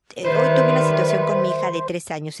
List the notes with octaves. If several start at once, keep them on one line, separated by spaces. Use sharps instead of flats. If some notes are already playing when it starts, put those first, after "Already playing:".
D#3 G3 B4 C5 E5